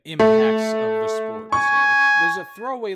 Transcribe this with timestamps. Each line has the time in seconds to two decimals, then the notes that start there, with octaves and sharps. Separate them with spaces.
0.19 A3
1.52 G#5 C#6